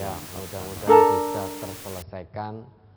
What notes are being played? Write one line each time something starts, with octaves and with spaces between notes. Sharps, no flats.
D4 A4 A#4 A5